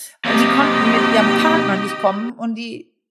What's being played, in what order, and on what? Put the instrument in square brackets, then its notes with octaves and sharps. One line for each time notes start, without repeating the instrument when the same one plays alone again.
[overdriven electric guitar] D#2 C3 [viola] G4 D#5